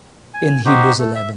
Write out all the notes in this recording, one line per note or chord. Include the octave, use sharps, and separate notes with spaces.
G#5
D#4 F#4 G4 C5
A3
E5